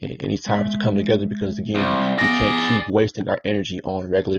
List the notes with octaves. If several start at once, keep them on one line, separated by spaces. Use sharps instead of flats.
G#3 E5
C2
B3 G#4 D5 A#6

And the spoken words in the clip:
these times to come together because again we can't keep wasting our energy on regular